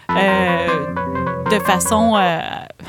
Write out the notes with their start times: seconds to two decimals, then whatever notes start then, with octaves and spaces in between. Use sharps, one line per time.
0.09 F2 A4 B4
0.28 F2 A#4 C5
0.48 F2 B4 C#5
0.67 F2 C5 D5
0.88 F2
0.96 B4 C#5
1.06 C3
1.15 C5
1.26 F2 B4 C#5
1.46 F2 A#4 C5
1.60 C#5
1.65 F2 C5 D5
1.85 F#2 B4 C#5
2.14 B4 C#5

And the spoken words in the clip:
euh, de façon euh,